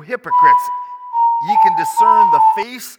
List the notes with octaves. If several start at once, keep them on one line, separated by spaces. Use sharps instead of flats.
B5
A#5
G#5
A5
A#5
B5
A#5
A#5
A5